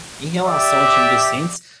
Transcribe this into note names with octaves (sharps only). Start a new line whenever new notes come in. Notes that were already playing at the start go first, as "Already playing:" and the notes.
G4 D5 E5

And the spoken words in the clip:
Em relação ao time do Saints,